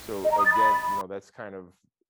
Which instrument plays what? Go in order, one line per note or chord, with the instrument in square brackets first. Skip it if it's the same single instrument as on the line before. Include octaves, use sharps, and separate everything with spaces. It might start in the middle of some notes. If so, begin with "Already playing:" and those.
[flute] D#5
A#5
D#6
A6
B5